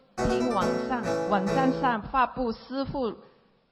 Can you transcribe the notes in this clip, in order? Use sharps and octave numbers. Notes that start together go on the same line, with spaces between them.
B2 A3 C#4 F#4
F#4
E4
D5
B2 A3 C#4 C#5
C#3 E3 A3 C#4
C#3 E3 A3 C#4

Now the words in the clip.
频网上网站上发布师傅。